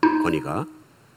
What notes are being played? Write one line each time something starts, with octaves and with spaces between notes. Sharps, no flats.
D#4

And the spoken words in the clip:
권위가.